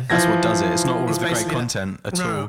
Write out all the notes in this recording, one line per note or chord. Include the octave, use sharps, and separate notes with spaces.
E3 F3 G#6 A#6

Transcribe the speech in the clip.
That's what does it. It's not all It's of the great basically that. content at No, all.